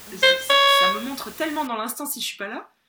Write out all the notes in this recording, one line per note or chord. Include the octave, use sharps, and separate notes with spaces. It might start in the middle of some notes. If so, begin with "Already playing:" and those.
C5
C#5